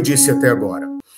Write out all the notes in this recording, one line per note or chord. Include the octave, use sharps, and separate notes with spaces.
C#4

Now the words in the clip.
disse até agora?